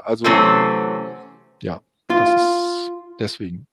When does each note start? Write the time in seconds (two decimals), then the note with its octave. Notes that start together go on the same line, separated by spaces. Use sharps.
0.24 C3 E3 F#3 A3 C4 C#4
2.10 F4